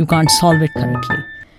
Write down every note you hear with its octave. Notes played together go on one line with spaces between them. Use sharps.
C#7
A5
A6
B2
D#6
A6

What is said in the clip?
you can't solve it correctly.